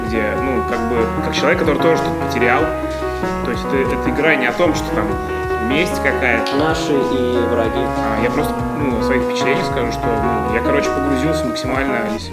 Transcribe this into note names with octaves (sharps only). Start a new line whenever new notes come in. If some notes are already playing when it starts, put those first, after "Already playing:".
Already playing: F#4
C#4
F#4
F#4
A#3
F#3
D#3
F#3
E3
C#3
E3
C#3
F#4
D#4
D#4
F#4
F#3
F#3
B3
F#4
D#3
G#3
G#3
D#3
E3
F#4
F#4
F#4
G#3
C#4
F#4
C#4
C#3
E3
B3
B3
C#4
C#4
C#3
C#4
B2
A#3
B2
B2
B3
B3
C#3
C#3
C#3
C#3
F#4
B3
D#4
F#4
D#4
D#4
D#4
C#3
G#3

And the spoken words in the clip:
где, ну, как бы, как человек, который тоже что-то потерял. То есть это, это игра не о том, что там месть какая-то. Наши и враги. А, я просто, ну, о своих впечатлениях скажу, что, ну, я, короче, погрузился максимально, если